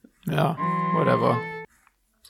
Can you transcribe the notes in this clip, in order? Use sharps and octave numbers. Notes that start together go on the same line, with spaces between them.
E3 F#3 C6
A4